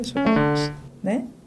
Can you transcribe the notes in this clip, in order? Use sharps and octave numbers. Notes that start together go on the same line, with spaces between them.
C#4
A3
D3